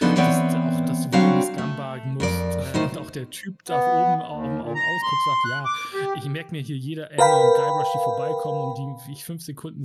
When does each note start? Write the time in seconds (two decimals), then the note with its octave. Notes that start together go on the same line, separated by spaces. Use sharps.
0.01 C#3 F3 B3 D4 D#4 A4
0.16 E3 B3 C4 C#5 D5 G5
1.12 F#3 G3 C4 D4 F#4 F5
1.58 A3
2.20 F2 A#4 D5
2.74 A2 D#3 D#4 C5
3.69 B3
4.31 D#2
4.61 A#2
4.75 A#5
5.03 C6
5.45 F#6
5.65 D6
5.94 G4
7.18 A#4 B4 F5 G5 B5